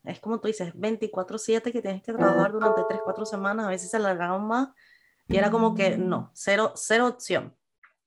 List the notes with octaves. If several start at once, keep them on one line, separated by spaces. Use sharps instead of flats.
E3 F3 B3 D5
G#4 A4 E5 A5 C#6 F6
F3 A3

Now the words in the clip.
Es como tú dices, 24/7 que tienes que trabajar durante 3, 4 semanas, a veces se alargaron más y era como que no, cero, cero opción.